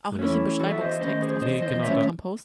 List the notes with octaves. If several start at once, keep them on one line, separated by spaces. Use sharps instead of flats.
E3 A3 C#4
E2 F#4 A4
E5
C5 D#5
D#3 A3 C#4 C5 D#5
G#4 C5
E2 C5 D#5
C5 D#5
D#3 A3 C#4 C#5 E5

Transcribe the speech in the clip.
Auch nicht im ähm, Beschreibungstext auf Nee, diesem genau da, Instagram-Post?